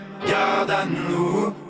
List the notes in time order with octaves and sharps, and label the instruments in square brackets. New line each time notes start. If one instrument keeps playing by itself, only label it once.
[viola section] G3 A#3 D4 G4 C5 [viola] G#4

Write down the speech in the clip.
garde à nous,